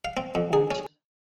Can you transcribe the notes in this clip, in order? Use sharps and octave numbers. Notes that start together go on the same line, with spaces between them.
F5
C4
F2
G#4
C#4